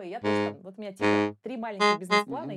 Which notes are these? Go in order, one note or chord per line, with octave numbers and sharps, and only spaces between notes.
G#2
G#2
G#3
G#3